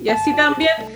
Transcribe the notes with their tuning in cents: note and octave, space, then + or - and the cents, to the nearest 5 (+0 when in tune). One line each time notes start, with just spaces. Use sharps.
A5 -20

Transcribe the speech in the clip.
Y así también,